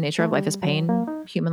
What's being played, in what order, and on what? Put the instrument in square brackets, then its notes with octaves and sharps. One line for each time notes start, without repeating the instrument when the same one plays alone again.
[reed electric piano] A3
G3
F#3
A#3
D#4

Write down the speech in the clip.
nature of life is pain, human